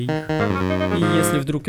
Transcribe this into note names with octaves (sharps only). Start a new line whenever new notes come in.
D#3
D#3
G#2 A#3
F#2
C#4
F#2
D#4
D#4
G#3
G#2 F3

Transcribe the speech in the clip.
их. И если вдруг